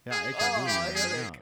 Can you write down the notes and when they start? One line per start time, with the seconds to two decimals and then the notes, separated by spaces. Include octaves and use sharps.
0.11 G#4
0.39 G#4
0.67 G4
0.95 G#4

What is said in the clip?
ja, ik ga oh, doen. ja, heerlijk.